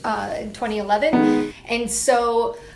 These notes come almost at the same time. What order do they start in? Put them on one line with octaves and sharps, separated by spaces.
B3 D#3 G#3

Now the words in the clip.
uh, in 2011. And so